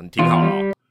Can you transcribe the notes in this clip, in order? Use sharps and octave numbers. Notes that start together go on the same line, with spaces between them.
E2 F4
G3